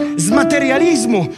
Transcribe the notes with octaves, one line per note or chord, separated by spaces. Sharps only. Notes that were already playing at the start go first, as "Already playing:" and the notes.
Already playing: D4
E4
F#4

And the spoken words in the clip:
z materializmu